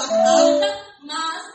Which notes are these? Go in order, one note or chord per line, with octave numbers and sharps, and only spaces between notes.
A3 E5
F#5
C#4 E4 E5
D5